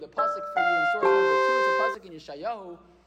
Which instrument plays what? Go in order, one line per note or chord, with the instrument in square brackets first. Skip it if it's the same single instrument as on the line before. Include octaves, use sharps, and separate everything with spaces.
[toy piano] D5 E6
[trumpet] F5 [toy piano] F#5
[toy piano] G4 A5 [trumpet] C5